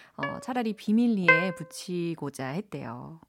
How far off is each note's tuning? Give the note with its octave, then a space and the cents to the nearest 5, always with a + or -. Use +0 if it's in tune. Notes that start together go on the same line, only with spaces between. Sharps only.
C#5 +40
C5 -20